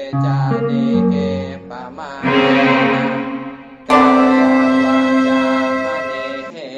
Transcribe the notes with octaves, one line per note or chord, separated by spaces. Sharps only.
C#3
A#3
F#2
C#3 A#3 C4
D3 B3 C4 C5 D5 E5